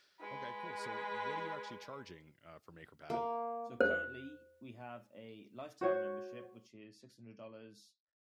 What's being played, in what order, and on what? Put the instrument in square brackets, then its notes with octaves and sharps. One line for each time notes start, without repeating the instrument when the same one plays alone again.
[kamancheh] G#3 B4
[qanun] A#3
[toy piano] C5
[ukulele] F#4 C5 C#5